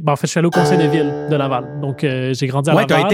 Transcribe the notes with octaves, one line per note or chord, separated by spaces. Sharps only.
D2 D3 D4 F#5 G5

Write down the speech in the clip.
Ben, en fait, je suis allé au conseil de ville de Laval. Donc, euh, j'ai grandi à Ouais, tu as Laval.